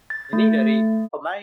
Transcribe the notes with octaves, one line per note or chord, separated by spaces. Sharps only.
A6
A3